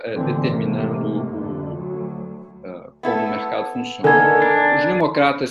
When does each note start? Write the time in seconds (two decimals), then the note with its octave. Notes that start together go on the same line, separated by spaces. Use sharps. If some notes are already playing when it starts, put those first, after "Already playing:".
0.14 A1 D#2 D3 E3 F3 C4
0.46 G#2 C3 A3 A#3
1.32 F2 D3
1.76 D2 F#3
3.03 B3 E4 A4
4.04 D3 D#3 A#3 B3 A4 G#5 G#6
4.42 D4 A#4